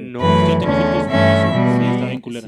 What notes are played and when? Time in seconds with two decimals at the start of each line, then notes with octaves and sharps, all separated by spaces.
0.20 F#2 E3 A3 B4
0.64 E2 D3 A3 C#4
1.08 G2 E3 A3 C#4 E5
1.52 B2 G3 B3